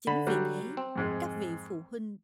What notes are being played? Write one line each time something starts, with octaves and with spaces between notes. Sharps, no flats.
D3 B5
F#3 G3
C4
F2 G#2 G#3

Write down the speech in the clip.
chính vì thế các vị phụ huynh